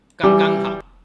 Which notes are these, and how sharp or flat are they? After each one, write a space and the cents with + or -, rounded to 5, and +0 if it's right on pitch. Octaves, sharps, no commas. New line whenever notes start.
E3 +15 G3 +0